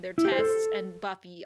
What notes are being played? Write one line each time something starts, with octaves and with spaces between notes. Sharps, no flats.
E4
G4
C5
A4